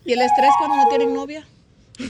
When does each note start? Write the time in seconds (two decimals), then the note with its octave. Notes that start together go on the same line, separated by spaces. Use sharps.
0.17 F#5
0.22 G#5
0.31 F#5
0.37 G#5
0.48 C#6
0.54 A#5
0.70 G#5
0.85 A#4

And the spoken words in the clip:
¿Y el estrés cuando no tienen novia?